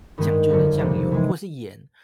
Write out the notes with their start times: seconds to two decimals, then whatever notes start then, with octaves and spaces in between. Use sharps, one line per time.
0.18 G2 D#3 G#3 B3 D#4
0.48 G1 F2 D3 F#3
0.78 C#2 C3 F3 A#3 D#4
1.10 C3 E3 G#3